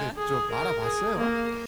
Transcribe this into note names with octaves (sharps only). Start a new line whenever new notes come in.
G#4
A#4
G#4
A#3